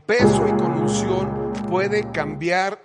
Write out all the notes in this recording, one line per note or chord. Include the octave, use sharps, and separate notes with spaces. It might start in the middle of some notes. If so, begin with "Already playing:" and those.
C#2 A#2 G3 G#3 G#4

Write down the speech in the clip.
peso y con unción puede cambiar